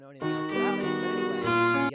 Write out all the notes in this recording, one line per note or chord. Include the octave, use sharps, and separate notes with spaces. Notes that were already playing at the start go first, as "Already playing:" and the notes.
D#3 F#4
G3 B3 G4
D#3 F#4
G3 B3
A#2 F4
C#4